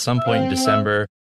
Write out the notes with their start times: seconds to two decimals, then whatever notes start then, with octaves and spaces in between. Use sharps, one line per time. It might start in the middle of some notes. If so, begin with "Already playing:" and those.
0.18 E5
0.27 C4 F5
0.66 E5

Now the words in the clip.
some point in December.